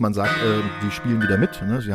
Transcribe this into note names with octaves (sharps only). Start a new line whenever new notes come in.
D#3 F3 D#5 F#6 B6 C#7
F#6 G6 A6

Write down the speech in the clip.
man sagt, äh, die spielen wieder mit. Ne? Sie